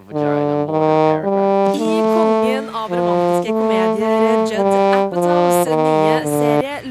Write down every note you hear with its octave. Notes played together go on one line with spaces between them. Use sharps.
D3
D#3
G3
A3
F3
A3
A3
G3
F3
D#3
D3